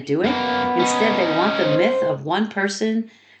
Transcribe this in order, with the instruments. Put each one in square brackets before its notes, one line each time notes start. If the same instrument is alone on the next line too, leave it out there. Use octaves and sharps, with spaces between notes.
[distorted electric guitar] F#2 A#3 [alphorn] B3
[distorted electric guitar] C#4 D#4
[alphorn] C5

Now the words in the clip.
do it. Instead, they want the myth of one person